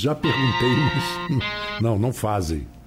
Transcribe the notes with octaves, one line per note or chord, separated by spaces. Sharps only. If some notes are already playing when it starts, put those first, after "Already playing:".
F3 A#5 B6
G#3 C6